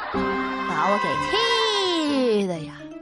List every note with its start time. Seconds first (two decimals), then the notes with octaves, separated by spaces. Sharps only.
0.14 G3 C4 C5
0.82 B5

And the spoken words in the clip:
把我给气的呀！